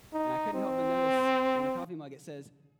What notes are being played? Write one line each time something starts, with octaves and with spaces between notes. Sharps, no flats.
D#4
C4